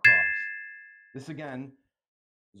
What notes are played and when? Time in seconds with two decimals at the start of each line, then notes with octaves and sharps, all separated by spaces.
0.04 G#6 A6 C7 E7